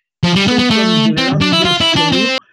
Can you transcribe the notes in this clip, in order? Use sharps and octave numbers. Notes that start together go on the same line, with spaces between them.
F3
G3
B3
B3
A3
C4
D4
E4
F4
E4
D4
C4